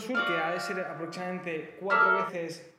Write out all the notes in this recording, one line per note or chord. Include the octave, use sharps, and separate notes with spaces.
F#4 D5 F5
A#3 A4 E5 F6